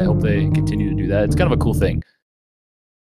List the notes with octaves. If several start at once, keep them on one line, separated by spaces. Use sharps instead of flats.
F#3
G#1 G2 D3 F3
E3
D#3
D#3
E1 D#2 D3